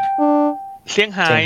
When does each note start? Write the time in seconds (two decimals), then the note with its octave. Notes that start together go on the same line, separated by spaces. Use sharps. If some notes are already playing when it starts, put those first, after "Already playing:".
Already playing: G5
0.19 D4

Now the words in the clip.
เซี่ยงไฮ้